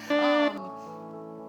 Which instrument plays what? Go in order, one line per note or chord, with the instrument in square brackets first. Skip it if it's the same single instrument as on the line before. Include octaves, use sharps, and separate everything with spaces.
[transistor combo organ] D4